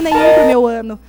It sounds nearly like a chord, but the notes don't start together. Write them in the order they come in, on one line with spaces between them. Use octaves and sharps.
A5 A#4 A#5 D#5